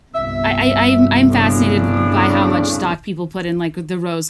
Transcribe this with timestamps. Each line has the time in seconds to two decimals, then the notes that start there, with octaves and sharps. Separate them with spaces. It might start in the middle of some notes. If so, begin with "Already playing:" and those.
0.14 G1 C2 C3 E5
1.31 A2 C#3 D4